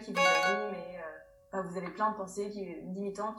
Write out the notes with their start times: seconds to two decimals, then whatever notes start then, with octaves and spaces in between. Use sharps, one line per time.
0.17 C#5 G#5 G#6
0.25 F#5 F#6
0.35 G#5 G#6
0.43 F#5 F#6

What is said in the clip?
qui vous anime et euh, bah, vous avez plein de pensées qui, limitantes